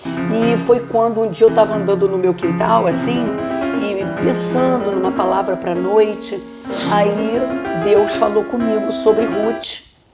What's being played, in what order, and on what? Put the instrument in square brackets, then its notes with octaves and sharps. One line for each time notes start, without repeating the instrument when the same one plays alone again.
[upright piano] C3 E3
C#3 F3
E3 G3
C#3 F3
C#3
C3 E3
C#3 F3
C#3 F3
C3 E3
C#3 F3
E3 G3
G#3 C4
C4 E4
E4 G4
C#4 F4
A#3 C#4
E3 G3
F3 G#3
E3
F3
G3
G#3
G3 A#3
G#3 C4
A#3 C#4
C4 E4
A#3 C#4
C4
G3 A#3
C#3 F3
F3 G#3
G3 A#3
A#3 C#4
C4 E4
C#4 F4
E4 G4
F4 G#4
E4 G4
C#4 F4
C4 E4
C4 E4
C#4 F4
E4 G4
E4 G4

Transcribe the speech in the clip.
E foi quando um dia eu estava andando no meu quintal, assim, e pensando numa palavra para a noite, aí Deus falou comigo sobre Ruth,